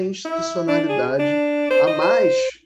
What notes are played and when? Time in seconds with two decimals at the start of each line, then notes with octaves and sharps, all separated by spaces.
0.25 E4
0.68 D4
0.89 G#4
1.19 D4
1.71 C5
1.87 D#5
2.01 C5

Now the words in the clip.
institucionalidade a mais